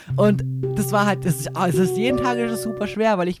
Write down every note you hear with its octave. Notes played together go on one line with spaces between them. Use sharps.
C3
G4
F#4
D5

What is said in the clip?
Und das war halt, das ist, es ist jeden Tag ist es super schwer, weil ich